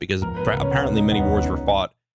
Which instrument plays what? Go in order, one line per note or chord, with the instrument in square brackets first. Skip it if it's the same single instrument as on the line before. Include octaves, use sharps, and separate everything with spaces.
[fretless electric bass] G#2 F3 B3 [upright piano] A#4
[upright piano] B4
[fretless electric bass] C#2 C#3 F3 [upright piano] A#4
[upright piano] C#4
B3
[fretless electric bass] C#2 B2 A#3
[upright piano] D#4
[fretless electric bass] F1 D#2 D#3 A#3 [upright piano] B3
[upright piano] C#4
D#4
[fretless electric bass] C#2 C#3 F#3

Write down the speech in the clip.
because appa- apparently many wars were fought